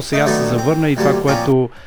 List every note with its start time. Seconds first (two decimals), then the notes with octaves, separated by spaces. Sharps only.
0.13 A3 D#4
0.26 D3 D#3 F#3 A3 B3 D4
0.58 C4
0.97 D2 F#3 G3 A#3 A5
1.27 A#2 F3 A#3 C4 C#4 F4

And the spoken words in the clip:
Сега се завърна и това, което